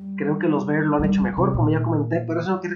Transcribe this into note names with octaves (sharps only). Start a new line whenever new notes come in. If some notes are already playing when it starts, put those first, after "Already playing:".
Already playing: G3
G#3
G3
D#3
C3
A#2